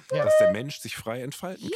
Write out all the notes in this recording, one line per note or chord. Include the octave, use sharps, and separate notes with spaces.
C5
D5
D#5